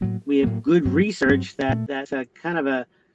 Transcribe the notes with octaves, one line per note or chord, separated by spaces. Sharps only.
A2 F#3 A#3
A2 F#3 A#3
G2 F#3 C4
G2 F#3 C4
A#2 A3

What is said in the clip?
we have good research that that's a kind of a